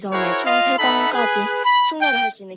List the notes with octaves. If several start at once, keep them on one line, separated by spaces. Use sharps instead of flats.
E4 F#4 G#4 A#4 C5 C#5
F4 D#5 F5
D#4 A4 E5 F#5 B5
G#4 B4
B5
G5